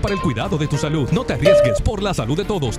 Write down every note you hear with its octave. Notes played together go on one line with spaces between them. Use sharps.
C5
D#3
D5 D#5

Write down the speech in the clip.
para el cuidado de tu salud. No te arriesgues por la salud de todos.